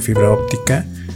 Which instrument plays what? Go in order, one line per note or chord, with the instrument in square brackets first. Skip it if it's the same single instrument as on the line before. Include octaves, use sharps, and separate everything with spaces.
[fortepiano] B4